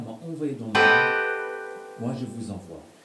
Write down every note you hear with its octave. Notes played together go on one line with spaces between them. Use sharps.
C4 G4 A4 B4 D#5 F#5